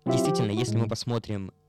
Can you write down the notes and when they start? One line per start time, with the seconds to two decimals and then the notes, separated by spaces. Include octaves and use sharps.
0.06 F#3 C4 E4 F4 G4 E5
0.25 F3 G4
0.53 E4 F#4
0.67 A2 G#3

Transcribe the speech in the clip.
Действительно, если мы посмотрим